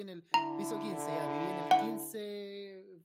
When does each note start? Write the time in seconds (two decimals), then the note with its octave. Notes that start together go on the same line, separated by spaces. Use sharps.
0.34 D3 E4 A#5
1.71 F#5